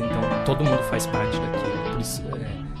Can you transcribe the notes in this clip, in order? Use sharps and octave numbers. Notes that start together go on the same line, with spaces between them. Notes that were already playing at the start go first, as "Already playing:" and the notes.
Already playing: D5
E3
C5
A2 D5
E3
D5
A2 C5
E3
A2 B4
E3
G#2 C5
B4
E3 B4
A4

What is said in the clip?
Então todo mundo faz parte daquilo. Por isso é,